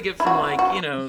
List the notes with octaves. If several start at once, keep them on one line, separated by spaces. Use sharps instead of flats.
E4
F#4
F#4